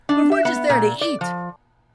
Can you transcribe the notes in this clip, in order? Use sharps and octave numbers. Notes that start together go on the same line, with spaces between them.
D4
E5
B3
A#2
D5
F3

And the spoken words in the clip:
But if we're just there to eat,